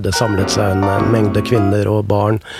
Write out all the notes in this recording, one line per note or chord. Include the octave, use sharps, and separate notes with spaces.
A#4 G5 A#5 F#6
A#1 D3 F#3 A#3 C4 G4
A#4 F#5
D5 F5 A5 A#5 C#6 D6
A2 C3 C#6
E4 F5 D#6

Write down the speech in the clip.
Det samlet seg en, en, mengde kvinner og barn